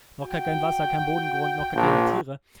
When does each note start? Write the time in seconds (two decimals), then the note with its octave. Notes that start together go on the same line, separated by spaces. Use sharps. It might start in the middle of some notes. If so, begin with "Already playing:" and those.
0.23 F#4 G5
1.75 A#1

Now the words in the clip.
noch gar kein Wasser, kein Bodengrund, noch gar keine Tiere.